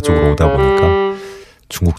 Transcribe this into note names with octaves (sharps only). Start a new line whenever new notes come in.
D3
C#3
G3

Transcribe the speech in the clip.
쪽으로 오다 보니까 중국